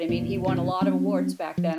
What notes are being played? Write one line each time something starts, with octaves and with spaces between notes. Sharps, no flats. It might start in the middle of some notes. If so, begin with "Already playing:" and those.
F#1 E2 A#2
G#2 C3 E3
F#3 C4 C#4
F3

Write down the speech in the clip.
I mean, he won a lot of awards back then.